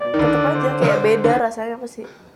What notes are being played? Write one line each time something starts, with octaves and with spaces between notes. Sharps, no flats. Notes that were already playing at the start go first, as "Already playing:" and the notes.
Already playing: D5
D#3
D3
C5
D3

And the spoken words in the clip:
tetep aja kayak beda rasanya pasti.